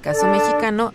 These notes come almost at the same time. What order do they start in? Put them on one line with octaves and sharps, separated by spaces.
D5 A4 D4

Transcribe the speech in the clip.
caso mexicano